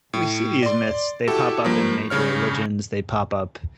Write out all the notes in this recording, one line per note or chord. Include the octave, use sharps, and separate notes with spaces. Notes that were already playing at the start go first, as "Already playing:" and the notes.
A2
D5 C6
E4 F#4 G4 A4
G2 F3 A#3
G2 C#3 C#5 F6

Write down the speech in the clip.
We see these myths, they pop up in major religions, they pop up,